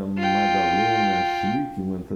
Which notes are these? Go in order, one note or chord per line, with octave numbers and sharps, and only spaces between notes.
F4 G5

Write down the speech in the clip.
Madalena Schlickman está